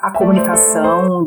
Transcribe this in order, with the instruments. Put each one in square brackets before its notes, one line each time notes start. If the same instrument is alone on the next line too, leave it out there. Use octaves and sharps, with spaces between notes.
[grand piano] E5
[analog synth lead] A3 [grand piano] D5
[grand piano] C5
A4
C5